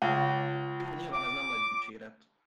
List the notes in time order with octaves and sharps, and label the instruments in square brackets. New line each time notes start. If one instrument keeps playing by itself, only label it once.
[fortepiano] C#2
[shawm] D6